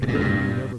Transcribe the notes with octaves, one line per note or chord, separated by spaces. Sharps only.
G2
A#2
F#2
G2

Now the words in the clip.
today and you've never